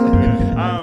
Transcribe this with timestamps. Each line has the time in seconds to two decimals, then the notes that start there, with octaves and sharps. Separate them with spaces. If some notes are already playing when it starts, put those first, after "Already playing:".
Already playing: A#3 C4
0.13 F#2
0.26 A2
0.39 F#2
0.52 A2